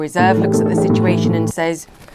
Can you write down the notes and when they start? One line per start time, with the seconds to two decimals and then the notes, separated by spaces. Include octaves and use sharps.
0.19 A2
0.30 A4
0.36 E3
0.42 G4
0.54 A2 A4
0.66 A4
0.72 E3
0.78 G4
0.90 A2
1.07 E3
1.24 A2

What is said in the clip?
Reserve looks at the situation and says,